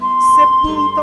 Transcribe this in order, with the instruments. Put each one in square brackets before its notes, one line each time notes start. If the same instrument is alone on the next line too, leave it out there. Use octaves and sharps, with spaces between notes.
[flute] C6